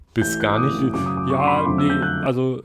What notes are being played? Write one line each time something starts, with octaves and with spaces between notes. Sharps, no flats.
A1 A2 E3 A3 G6
F#6
D6
D#6
F#2 C#3 F#3 D6
D#6
D6
C#6
C6
B5
C6
F2 D3 F#3 A3 D6
E6
G6
F#6